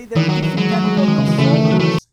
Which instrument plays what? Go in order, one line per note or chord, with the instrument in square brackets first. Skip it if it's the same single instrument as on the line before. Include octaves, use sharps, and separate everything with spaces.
[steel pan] D#3 [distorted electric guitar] E3
[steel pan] D#3 [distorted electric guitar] F#3
[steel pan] E3 [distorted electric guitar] F#3
[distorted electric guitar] F#3 [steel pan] G#3
[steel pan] A3
G#3
[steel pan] F#3 [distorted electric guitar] G#3
[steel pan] D#3
C#3
E3
[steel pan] C#3 [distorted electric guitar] A3
[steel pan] E3
D#3
D#3
F#3
[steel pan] E3 [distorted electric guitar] A3